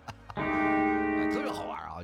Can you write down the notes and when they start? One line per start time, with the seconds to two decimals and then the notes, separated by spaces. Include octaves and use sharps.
0.37 G#3 A3 D#4 G4